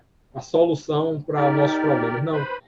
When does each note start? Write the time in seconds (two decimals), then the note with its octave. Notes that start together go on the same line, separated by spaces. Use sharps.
1.36 D#4 G4 A#4 D5
2.33 B4 C5 B5